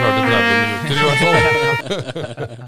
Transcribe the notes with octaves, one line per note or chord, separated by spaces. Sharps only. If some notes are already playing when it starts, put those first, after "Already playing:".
Already playing: C4
A#3
A4
A#4